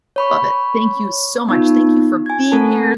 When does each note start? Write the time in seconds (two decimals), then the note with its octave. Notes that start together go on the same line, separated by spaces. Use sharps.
0.16 C#5 B5 C#6
1.48 B3 D#4 F4
2.26 G#5 G#6
2.52 A3 C4 A4 A#4 G#5 A5